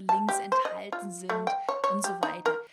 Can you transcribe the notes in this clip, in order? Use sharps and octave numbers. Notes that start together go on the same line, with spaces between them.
A5
G4
C5
D#5
F4
A3
G5
C#5
C#5
G4
D#4
A#4